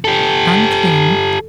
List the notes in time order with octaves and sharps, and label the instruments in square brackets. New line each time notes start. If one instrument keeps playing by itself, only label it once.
[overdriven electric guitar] G4 A4